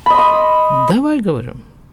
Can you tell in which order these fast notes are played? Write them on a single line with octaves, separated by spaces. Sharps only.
B5 D#5 C6 D#6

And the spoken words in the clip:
Давай, говорю.